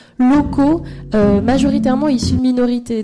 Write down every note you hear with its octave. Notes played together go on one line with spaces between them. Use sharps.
F#1 E2
F2
D3 A3
F2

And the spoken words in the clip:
locaux, euh, majoritairement issus de minorités.